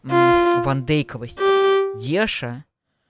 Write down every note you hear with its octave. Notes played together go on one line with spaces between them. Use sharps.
F4
G4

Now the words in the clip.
м, вандейковость Деша